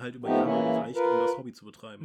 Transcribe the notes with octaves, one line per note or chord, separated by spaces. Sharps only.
F3 A3 B3 C4 D#4 G4
C#3 E3 A#3 C#4 E4
F4 A#4 B4